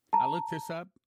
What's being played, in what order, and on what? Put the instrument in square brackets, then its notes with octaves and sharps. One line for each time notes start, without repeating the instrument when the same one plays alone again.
[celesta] A5 A#5